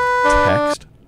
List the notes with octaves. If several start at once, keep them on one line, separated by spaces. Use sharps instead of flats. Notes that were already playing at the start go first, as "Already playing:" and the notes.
Already playing: B4
D4